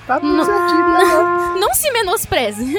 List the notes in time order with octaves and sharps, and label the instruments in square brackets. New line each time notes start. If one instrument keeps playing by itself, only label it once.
[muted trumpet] F4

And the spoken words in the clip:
Tá tudo Não- certinho até agora. Não se menospreze.